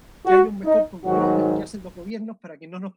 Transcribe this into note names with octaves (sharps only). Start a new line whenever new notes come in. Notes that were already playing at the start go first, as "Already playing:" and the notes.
F#4
D#4
G#2 D#3 F#3 F#4